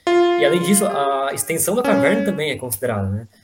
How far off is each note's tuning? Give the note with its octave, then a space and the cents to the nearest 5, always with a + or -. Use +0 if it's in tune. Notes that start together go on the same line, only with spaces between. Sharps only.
F4 -5
G4 +40
C#4 +10